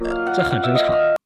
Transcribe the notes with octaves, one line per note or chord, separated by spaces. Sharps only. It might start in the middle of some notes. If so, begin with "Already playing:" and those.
Already playing: A#2 F#3
F5
F#5
F5
F#5
E5
D#5
F5